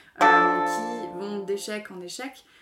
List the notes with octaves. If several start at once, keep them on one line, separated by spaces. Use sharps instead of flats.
F3 D4 A4